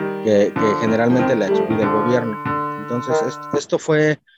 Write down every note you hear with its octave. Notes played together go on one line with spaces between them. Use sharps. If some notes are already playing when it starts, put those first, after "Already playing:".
Already playing: D#3 G3
D3 F3
D#3
F3
D#3 C4
G3 A3
F3
D#3
D3 F3
D3
D#3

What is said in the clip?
que, generalmente la expide el gobierno. Entonces, esto fue